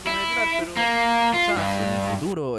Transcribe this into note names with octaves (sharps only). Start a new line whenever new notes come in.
E4
A#3
F4
G2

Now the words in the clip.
que me voy a tirar, pero quizás en un futuro,